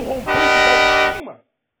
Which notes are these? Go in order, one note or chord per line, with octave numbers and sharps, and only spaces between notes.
D4 G4 A#4 D#5 F#5 B5